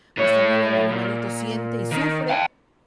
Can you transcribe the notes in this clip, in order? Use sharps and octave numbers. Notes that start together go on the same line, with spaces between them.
A2 C#5
A#2
D#3
F5 G5